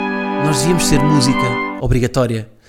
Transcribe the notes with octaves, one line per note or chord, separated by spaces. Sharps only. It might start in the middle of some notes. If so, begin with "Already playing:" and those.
Already playing: G3 B3 D4 G#5
B5
C6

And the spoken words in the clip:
nós devíamos ter música obrigatória,